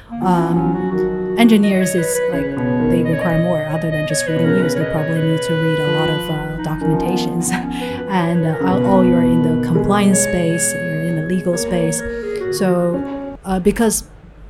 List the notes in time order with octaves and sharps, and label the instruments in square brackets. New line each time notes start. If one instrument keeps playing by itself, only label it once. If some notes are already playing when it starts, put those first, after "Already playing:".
[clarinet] A#3
[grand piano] F3 [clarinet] B3
[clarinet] B3
C#4
[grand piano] F#3 [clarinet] C#4
[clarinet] F#4
[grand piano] D#3 [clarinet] F#4
[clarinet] D#5
D#5
C#5
B4
B4
[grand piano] C#3 [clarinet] C#5
[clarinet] B4
C#5
[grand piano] B2
D#3
[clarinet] D#5
C#5
D#5
C#5
D#5
D#5
C#5
B4
[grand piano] B2
[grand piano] C#3 [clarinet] A#4
[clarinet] B4
C#5
D#5
C#5
B4
[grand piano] F3
[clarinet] D#4
[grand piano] D#3 [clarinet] C#4
[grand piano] F3
[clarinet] B3
B3
C#4
B4
B4
C#5
C#5
B4
A#4
[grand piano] C#3
[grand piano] B2 [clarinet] B4
[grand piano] B2
B2
D#3
G#3
[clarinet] C#5
[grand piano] A#3 [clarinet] C#5
[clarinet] C#5
A#4
G#4
F#4
F#4
[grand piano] C#4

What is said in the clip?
Um, engineers is like they require more other than just reading news. They probably need to read a lot of uh, documentations, and uh, all you're in the compliance space, you're in the legal space. So uh, because